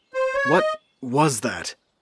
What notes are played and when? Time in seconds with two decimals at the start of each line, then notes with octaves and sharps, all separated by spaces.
0.14 C5
0.35 C#5
0.56 D#5